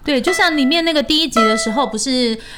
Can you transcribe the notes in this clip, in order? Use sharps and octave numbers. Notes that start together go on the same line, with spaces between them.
E5
E5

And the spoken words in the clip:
对，就像里面那个第一集的时候，不是